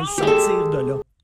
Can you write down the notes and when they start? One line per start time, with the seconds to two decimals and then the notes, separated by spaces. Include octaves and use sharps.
0.18 G4
0.23 G#3
0.27 A4